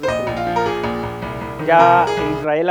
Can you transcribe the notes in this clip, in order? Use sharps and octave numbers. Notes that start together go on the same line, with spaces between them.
C5
A#1 D#5
A#1
F4
F3
A#4
A#2 G#4
A#1
A#1
C2
C2
D#3
C3 A#4
C2
G#4
C2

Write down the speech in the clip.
destruidos. Ya Israel